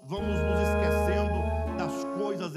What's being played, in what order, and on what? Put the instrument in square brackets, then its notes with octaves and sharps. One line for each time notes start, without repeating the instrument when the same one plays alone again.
[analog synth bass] D#2 [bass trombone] G#3 [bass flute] A#4 [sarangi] G#5
[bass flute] A3
[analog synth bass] A3 [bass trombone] C#4 [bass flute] F4